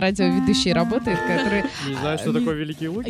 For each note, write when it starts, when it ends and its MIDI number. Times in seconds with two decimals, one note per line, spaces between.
0.19 0.60 60
0.69 1.01 58
1.06 1.67 65
1.06 1.67 69
1.06 1.67 70
1.06 1.67 75
1.06 1.67 81
1.84 1.97 68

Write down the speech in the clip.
радиоведущий работает, который... Не знаю, что А, такое Великие Луки.